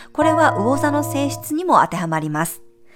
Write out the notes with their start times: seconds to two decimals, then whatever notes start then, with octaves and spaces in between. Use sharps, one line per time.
0.21 A2 D#5 F5 B5